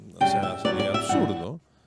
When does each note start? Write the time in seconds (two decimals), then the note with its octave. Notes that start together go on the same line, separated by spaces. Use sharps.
0.20 F#2 C#3 G3 G5
0.43 E5
0.64 F#2 C#3 F#3 B3 D5
0.79 D5
0.94 E5
1.09 G2 E3 B3 F#5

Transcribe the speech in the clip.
O sea, sería absurdo